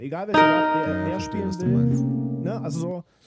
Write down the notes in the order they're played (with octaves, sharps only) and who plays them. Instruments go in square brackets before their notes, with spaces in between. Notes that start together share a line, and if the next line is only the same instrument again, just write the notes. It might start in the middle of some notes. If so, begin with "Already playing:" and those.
[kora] D#4 A#4
[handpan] C3 A#3
A3 C#4 G4